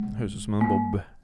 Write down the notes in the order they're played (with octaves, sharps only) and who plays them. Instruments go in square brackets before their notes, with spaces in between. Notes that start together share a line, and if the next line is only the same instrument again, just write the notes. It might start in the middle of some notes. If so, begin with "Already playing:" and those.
Already playing: [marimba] G#3
A#3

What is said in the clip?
Høres ut som en Bob